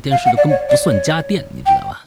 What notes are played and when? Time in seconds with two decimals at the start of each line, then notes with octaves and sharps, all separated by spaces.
0.11 F5
0.25 F#5
0.37 D5
0.49 C#5
0.69 D5
0.88 C#5
1.66 G5